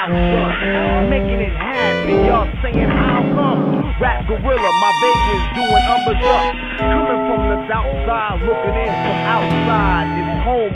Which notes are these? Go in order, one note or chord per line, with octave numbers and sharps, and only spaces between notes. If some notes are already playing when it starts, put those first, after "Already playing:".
F3
G3
F2 B4 D5
A2 G#3 D#4 G4
D3 D#3 F#3 G#3 C4 C#4
A#5 D6
F#5
B4 G#5
C4 G#4 E5 A5 E6
A#4
B2 E3 F#5 A5
E2 D4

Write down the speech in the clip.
outdone. Making it happen. Y'all saying how come? Rap gorilla, my vagrants doing numbers up. Coming from the south side, looking in from outside. It's home